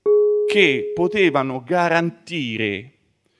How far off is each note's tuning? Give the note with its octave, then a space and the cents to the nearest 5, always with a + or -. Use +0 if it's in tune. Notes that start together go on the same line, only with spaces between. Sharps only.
G#4 +10